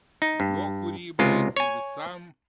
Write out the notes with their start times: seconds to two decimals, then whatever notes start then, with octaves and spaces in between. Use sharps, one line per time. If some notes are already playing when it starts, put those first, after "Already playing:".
0.22 D#4
0.40 G2
1.19 C#2 C3 G#3 F4
1.57 C#5 G#5